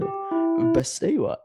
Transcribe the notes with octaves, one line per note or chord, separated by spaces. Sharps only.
G4
E4
E4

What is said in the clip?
بس أيوه.